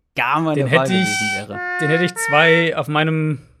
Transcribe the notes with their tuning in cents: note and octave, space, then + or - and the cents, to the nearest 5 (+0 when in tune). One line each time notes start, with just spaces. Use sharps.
G5 -40
F4 +45
A#4 -35